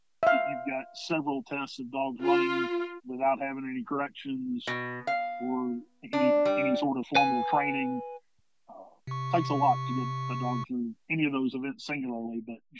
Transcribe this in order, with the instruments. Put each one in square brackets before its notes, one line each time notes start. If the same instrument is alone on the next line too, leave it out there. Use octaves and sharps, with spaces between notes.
[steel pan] E5 F5
[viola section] F4
[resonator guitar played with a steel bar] B2
F5
D4
G3
[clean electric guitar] B4 G#5
[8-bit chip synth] C3 C#6